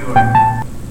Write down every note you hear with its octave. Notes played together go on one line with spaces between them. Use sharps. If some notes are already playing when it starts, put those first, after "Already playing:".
A#2 G5
A#2 A5